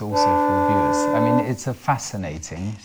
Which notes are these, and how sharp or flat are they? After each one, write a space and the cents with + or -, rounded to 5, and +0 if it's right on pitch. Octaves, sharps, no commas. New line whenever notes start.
D4 -5 B4 +45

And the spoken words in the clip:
also for the viewers. I mean, it's a fascinating